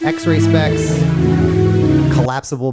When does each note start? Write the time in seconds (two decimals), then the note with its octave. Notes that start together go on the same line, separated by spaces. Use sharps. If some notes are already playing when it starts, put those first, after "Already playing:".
Already playing: E4
0.22 G#2 E3
0.52 D#2 D#3 A4
0.83 D#2 C#3 E3
1.13 E2 C#3 E3 F#4
1.45 G#2 E3
1.75 D#2 C#3 E3 D#4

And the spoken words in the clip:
x-ray specs the collapsible